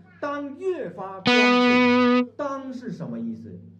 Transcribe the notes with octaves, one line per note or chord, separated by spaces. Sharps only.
B3